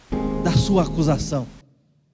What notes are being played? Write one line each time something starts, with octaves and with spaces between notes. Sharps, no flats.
D#1 D#2 G#3 C4